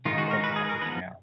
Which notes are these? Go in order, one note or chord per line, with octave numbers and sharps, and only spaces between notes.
D#3 G#3 D#4 F4
F#4
A#4
B4
G#4
A#4
F3 B3 D#4 B4